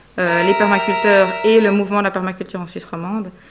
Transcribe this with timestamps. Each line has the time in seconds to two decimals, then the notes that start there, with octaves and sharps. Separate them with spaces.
0.24 A#4 E5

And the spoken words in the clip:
les permaculteurs et le mouvement de la permaculture en Suisse romande,